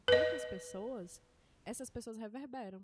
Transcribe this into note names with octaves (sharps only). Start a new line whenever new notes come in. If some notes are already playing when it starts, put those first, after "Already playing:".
B4 D#5